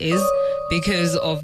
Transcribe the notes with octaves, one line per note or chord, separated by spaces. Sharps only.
C#5 D5 D#6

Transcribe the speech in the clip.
is because of